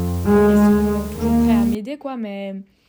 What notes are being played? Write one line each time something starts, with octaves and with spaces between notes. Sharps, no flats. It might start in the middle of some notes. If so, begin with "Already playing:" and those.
Already playing: F2
D2 G#3
D2
D#2 A#3